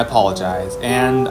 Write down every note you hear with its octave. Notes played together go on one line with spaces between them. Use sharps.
F#3
B4
G4